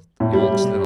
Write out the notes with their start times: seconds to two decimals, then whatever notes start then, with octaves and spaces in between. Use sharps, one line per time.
0.20 A2
0.33 G3